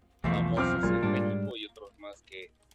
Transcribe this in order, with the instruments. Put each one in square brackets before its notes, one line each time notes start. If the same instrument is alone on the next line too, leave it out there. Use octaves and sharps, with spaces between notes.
[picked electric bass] B1 E2 [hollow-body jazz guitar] E3 F3 A3
[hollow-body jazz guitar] F#2 F3 [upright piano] C4 D6 F6
[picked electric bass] A#1 F#3 G#3 [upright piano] A#2
[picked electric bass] G#2 G3 G#3 [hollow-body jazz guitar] D4